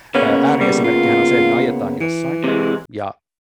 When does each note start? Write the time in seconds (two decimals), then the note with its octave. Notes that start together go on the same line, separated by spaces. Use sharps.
0.15 C#3 A#3 B3 C#4
0.61 G3
0.84 F4
2.01 E3
2.44 C3 G#3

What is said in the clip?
Ääriesimerkkihän on se, että me ajetaan jossain, ja